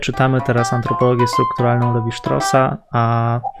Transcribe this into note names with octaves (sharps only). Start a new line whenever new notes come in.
G4
C#3
G4
F3
C#6
B4
C6
G3
B3
E4
G4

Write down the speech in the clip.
Czytamy teraz antropologię strukturalną Lewi Straussa, a